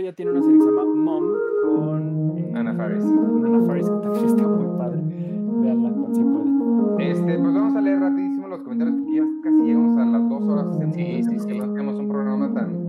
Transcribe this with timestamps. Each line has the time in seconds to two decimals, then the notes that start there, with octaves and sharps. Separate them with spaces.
0.22 G#4
0.33 C#4
0.40 D#4
0.60 G#4
0.78 D#4
0.92 D#4
1.06 F4
1.21 G#4
1.34 A#4
1.49 G#4
1.63 D#4
1.76 D#3
1.91 D#3
2.09 D#3
2.28 F3
2.47 A#3
2.66 F3
2.84 G#3
3.03 D#4
3.17 G#3
3.22 A#3
3.41 A#3
3.60 F3
3.79 G#3
3.97 G#3
4.16 A#3
4.34 G#3
4.54 F3
4.73 F3
4.86 F3
4.91 D#3
5.09 F3
5.28 G#3
5.47 A#3
5.66 A#3
5.85 G#3
5.95 C#4
6.04 A#3
6.22 C#4
6.34 D#4
6.41 C#4
6.60 A#3
6.79 G#3
6.97 F3
7.16 F3
7.35 C#4
8.66 A#3
8.86 C#4
9.04 D#4
9.41 D#4
9.60 A#3
10.35 G#3
10.54 F3
10.73 D#3
10.91 F3
11.10 A#3
11.29 G#3
12.38 C#4
12.45 A#3
12.53 G#3
12.60 F3
12.72 F3